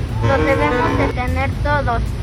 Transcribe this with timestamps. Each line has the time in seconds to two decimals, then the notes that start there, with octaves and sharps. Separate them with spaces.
0.22 A#2
0.37 D#3
0.58 D3
0.70 B3
0.82 C#2
0.97 F#2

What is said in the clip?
los debemos de tener todos,